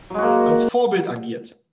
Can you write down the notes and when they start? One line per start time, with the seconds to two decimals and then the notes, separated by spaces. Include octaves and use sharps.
0.10 F#3
0.14 G#3
0.18 F#4
0.23 A#3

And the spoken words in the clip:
als Vorbild agiert,